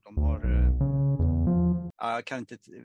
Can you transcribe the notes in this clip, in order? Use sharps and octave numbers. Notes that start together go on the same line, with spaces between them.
D2
B1
C#3
E2
F3